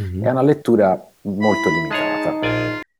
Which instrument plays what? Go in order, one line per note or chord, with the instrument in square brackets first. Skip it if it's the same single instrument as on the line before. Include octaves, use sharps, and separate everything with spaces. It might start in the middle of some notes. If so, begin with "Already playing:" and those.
[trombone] E4 [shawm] B5
[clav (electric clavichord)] G#3 G#4 C#5 [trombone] D#4 [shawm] A5
[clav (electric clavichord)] A#1 D5 G#5 [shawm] F4